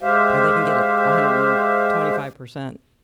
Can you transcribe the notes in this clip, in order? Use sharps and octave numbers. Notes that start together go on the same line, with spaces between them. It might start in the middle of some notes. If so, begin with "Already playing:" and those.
G#3 G4 C5 E5 F5